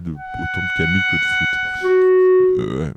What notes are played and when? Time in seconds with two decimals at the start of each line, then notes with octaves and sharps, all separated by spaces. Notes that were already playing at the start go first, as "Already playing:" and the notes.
0.18 F#5
1.83 F#4